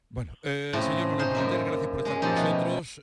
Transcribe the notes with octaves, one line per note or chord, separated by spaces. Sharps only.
A2 C#3 A3 C4
C#4 D#4 C5 C6
F#2 A#3 E5
G#3 C#4
F3 G#3 D#4 G4 A4
B2 A3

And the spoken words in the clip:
Bueno, eh, señor Manuel Pimentel, gracias por estar con nosotros.